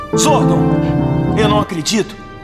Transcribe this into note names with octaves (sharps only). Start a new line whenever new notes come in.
E3 A3
D2
E3 C4
D2
E3 D4
C2
C3
E3
E2
D3